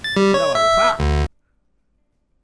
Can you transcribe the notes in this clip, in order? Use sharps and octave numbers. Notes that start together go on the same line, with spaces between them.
A6
G3
C#5
E5
D2